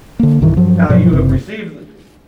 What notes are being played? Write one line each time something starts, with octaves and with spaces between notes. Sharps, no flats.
D3 A#3
C2 G2 D#3 E3
G2 F3 F#3
G2 B2 F3 F#3
F#1 C3